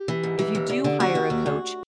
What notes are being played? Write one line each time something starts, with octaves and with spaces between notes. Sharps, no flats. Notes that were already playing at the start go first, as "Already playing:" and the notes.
Already playing: G4
E3
G#2
E3
D#2
D3
D3
D3 F#4
D#2
D#2
D2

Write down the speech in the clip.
If you do hire a coach,